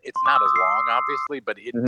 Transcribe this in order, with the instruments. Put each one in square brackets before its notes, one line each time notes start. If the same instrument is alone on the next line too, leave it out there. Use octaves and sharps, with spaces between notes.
[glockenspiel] C6
D6
E6
D#6
C7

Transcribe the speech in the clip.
It's not as long, obviously, but it Mhm.